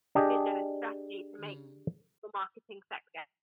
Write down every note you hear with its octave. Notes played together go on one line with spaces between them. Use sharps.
D4 G4 G#4 D#5